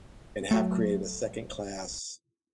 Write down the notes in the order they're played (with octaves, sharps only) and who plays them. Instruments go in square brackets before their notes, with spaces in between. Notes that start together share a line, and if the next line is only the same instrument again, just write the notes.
[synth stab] F#3 A3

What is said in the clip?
and have created a second class